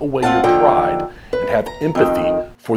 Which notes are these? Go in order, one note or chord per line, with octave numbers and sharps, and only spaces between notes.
C4 F4 F5 F#5 A5
D#2 D3 F3 G5 A#5
B4
A#5
F2 D#3